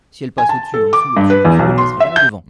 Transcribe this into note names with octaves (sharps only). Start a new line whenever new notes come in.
G#5
A5
A4
D6
G2
B4
E2
B1
C6
E5
G6